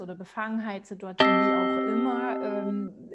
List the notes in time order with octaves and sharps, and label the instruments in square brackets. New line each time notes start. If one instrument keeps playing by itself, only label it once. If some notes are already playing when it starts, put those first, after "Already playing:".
[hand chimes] C4 E6 C7 [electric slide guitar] G4 D#5 A5